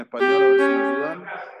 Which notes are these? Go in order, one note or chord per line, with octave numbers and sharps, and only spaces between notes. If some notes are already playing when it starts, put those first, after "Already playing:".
G4
C#4